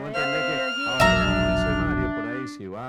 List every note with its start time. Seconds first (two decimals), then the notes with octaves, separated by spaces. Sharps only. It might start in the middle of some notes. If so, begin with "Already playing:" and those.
0.15 C5 E5 F5 F6
1.00 E1 A#1 F#3 D4 E5 A#5